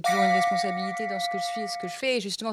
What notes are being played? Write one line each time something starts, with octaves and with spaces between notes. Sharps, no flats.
F5 F#5 D6 A#6 B6 C#7